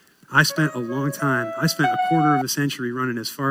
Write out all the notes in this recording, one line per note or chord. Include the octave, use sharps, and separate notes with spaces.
C#5
D#5
C#5
E5
F#5
F#5